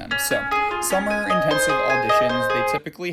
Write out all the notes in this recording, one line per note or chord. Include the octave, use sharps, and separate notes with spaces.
C#4
C#4
G#4
F4
C#4
G#5
D#5
C5
G#4
G#5
D#5
C5
G#4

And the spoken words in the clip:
them? So, summer intensive auditions, they typically